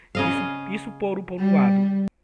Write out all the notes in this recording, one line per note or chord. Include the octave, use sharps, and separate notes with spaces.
C#3 D#5 F5
G3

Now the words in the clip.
isso isso por, por um lado